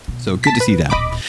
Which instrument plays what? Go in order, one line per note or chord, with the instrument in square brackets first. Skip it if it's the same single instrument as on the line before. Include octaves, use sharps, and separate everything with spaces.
[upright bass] B2
[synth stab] A5 B6
B4
[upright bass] D1 A#2 [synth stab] D#5 B5 D6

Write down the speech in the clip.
So good to see that.